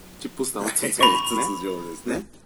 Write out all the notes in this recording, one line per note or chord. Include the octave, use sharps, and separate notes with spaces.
B5 C#6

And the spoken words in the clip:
チップスターは筒はいですね。筒状ですね。ね。